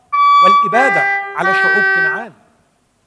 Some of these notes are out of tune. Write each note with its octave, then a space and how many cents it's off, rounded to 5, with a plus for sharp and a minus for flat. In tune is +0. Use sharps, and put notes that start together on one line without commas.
D6 -40
G4 +25
G4 -30